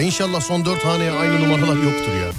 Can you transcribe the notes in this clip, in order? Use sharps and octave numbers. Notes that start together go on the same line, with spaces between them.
E4
A4
D4
A4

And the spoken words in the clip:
inşallah son 4 haneye aynı numaralar yoktur ya.